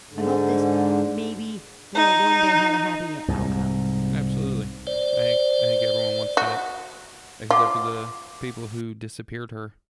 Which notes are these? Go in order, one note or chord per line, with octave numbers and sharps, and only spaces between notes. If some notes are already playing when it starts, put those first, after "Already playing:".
G#2 D3
D#4
C2 G#2
C5 D5
F#4
F4 F5 F#5 D6